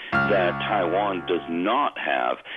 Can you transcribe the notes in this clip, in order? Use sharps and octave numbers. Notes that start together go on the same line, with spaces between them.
C#2 F6